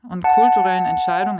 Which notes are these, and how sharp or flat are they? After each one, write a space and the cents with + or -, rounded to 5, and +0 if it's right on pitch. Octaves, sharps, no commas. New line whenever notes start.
F#5 +0 A5 +0